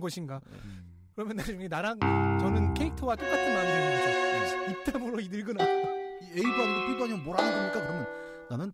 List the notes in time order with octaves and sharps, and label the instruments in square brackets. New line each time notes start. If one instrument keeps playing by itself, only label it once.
[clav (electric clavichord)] C2 [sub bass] G2
[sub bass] F2
D2
[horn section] B2 F4 F#4 [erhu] C#5
[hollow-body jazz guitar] G4 F#5
[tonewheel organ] G#3 [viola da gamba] F#4 C5 [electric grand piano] C#6 D6 B6 [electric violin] E6
[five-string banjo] E3 D4